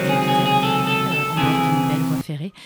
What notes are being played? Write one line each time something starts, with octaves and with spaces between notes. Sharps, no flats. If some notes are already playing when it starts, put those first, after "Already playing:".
Already playing: C#2 C3 D#3 F#3 C4
G#4
G#4
G#4
A4
A4
A4
C2 C3 E3 G#4